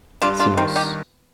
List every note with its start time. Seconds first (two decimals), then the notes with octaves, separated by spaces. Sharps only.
0.22 G2 D4 F4
0.39 D4 F4
0.57 D#3 C4 D#4
0.76 D#4 G4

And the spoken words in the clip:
Silence,